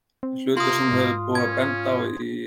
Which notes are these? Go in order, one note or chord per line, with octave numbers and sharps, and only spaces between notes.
C4
C3 A#3 F4 C6 D#6
G#2 F4
C#4 G#6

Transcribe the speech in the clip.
hlutur sem hefur búið að benda á í